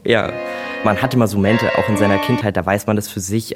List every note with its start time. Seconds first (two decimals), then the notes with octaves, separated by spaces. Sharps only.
0.23 B3 C#4 F4 C5 D#5
1.43 A#4 C5 C#5 E5 F5 A#5
1.90 D4 D#5 C#6 D6